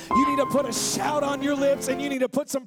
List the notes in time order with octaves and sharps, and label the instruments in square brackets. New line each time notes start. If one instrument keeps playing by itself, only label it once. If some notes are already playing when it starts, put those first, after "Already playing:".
Already playing: [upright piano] E3
[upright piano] G#3 [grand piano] C6
[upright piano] C3
D#3
C4
G#3
C3
D#3
C4
C#4
F3
A3
F4